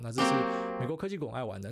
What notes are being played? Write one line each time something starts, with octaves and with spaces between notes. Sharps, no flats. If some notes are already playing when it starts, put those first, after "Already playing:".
F#3 A#3 C4 G4